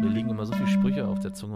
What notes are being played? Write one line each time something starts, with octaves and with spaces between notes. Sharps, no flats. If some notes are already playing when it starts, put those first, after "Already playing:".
Already playing: A3
G3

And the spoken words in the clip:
Mir liegen immer so viele Sprüche auf der Zunge